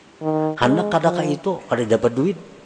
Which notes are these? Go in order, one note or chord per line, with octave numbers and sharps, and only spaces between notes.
D#3
G#3
F3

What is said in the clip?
Hendak kadaka itu kada dapat duit.